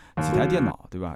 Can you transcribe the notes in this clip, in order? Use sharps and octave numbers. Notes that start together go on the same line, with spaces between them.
D#2
F#3